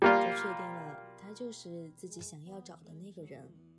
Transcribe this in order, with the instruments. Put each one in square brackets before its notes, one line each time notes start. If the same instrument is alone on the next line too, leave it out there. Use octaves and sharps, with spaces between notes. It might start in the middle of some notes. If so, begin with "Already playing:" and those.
[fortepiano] G3 A#3 F4